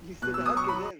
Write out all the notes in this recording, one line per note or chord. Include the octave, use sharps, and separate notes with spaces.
B2 F#6
E6
B2
D#6
F#3 C#6
F#3 B5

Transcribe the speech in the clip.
listede herkese